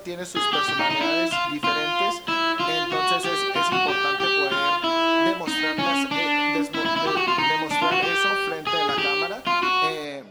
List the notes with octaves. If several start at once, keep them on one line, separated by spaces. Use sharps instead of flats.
G#4
G4
G4
D#4
D#4
E4
F4
F4
E4
F4
F#4
G4
F4
F#4
G4
G4
F4
E4
D#4
C#4
D4
E4
E4
E4
G4
F#4
F4
D#4
D4
F4
F#4
G4
G#4
G#4
G4
F4
F#4